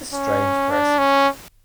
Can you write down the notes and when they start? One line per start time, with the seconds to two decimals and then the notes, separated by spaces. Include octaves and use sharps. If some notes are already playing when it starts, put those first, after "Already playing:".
0.14 C#4
0.70 D4
0.98 C#4